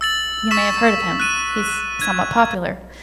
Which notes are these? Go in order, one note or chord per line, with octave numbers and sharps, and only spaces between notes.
E6 A6 F#7
C#6 E6 B6 E7
F#6 D#7
G#6